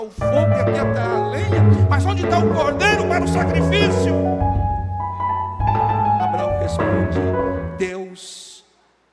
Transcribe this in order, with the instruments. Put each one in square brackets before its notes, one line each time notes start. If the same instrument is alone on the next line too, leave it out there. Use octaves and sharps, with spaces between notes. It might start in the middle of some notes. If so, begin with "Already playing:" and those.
[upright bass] B2
[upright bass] A2 [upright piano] D5
[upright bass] G#2 [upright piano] E5
[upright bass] F#2 [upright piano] D5
[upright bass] A2
[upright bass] A2 [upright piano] C#5
[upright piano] F#4
G#4
[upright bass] G#2
F#2
A2
G#2
F#2
[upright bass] A2 [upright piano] A4
[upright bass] G#2 [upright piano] G#4
[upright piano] A4
[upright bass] F#2
[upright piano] C#5
[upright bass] F#2 [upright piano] D5
[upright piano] C#5
[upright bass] E2
[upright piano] G#4
[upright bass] F#2 [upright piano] A4
[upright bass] E2
F#2
[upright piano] C#5
[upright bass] E2 [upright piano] B4
[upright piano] C#5
B4
[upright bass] F#2 [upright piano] A4
[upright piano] B4
D5
F#5
[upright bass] F#2 [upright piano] G#5
[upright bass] F#2
F#2
[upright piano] B5
B5
A5
[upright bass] G#2 [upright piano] G#5
[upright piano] A5
[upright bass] A2 [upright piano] G#5
[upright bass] G#2 [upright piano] A5
[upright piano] G#5
F#5
D5
[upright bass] F#2
E2
[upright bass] G#2 [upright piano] C#5
[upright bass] F#2
E2
F#2
[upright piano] B4
[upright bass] F#2 [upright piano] C#5
[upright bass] E2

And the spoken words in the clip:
o fogo e aqui está a lenha, mas onde está o cordeiro para o sacrifício? Abraão responde: Deus